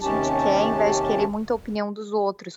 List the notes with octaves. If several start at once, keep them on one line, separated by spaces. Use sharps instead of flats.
D#2 C3 D#3 C#4 G4 A5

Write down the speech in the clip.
gente quer, em vez de querer muita opinião dos outros.